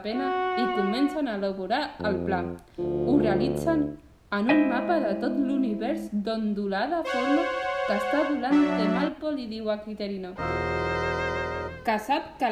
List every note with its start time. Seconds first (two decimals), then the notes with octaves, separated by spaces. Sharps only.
0.14 F#4
2.00 F2
2.78 D2 F3
4.49 G#3 E4 C5 D#5 E5 G#5
7.04 C5 C#5 F#5
8.50 F#3 D4 E5
10.38 E1 E2 F#3 F4 A#4 C5 D#5 E6